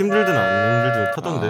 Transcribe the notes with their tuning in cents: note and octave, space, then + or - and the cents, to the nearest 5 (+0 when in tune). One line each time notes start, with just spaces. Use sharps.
D5 -45 F5 -25